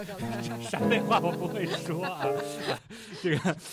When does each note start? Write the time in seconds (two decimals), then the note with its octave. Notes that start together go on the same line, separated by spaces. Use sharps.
0.21 A#2
0.79 C#3 E3 G#3 A#3 B3
2.23 D3 G#4 D5 F5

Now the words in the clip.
刚才陕北话我不会说啊，这个